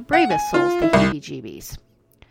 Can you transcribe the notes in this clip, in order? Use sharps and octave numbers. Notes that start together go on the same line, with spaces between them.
F#5
G#5
F4
E4
C2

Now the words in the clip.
bravest souls the heebie jeebies.